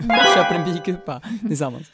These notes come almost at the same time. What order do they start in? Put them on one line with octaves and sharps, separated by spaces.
F5 G#5 B4 B5 G4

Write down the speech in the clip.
Mm. Köper en bikupa tillsammans.